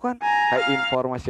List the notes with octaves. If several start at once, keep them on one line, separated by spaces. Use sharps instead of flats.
G#5 A#5
F5 F6